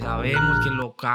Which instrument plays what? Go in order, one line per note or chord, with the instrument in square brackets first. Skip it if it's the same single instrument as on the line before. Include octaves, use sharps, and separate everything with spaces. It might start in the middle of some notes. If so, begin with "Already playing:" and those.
[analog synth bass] A#1
[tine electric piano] A#5 F6 F#6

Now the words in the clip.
sabemos, que lo,